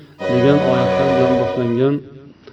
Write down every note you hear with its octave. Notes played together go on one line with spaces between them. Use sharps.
F#2 B4 C#5 D#5 F#5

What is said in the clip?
degan oyatlar bilan boshlangan